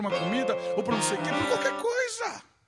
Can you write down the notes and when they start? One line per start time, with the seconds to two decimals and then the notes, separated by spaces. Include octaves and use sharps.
0.10 F2 C5 C#5
0.91 D#3 F3 A#3
1.16 G2 E3
1.30 G3 C#4 D4